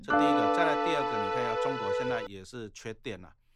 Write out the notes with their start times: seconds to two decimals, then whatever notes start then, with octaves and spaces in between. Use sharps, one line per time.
0.10 D4 A4 B4 F5 D6 F#6